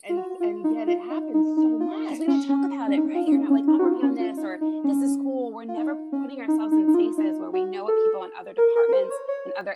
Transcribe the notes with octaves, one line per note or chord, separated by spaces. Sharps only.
F4
F#4
F4
D#4
F4
D#4
D#4
D#4
F4
D#4
C#4
C#4
C#4
D#4
F4
D#4
C#4
C#4
D#4
F#4
F4
C#4
F4
D#4
D#4
C#4
F4
D#4
C#4
D#4
D#4
D#4
F4
D#4
F#4
A4
A#4
A#4
A#4
C5
C#5
C#5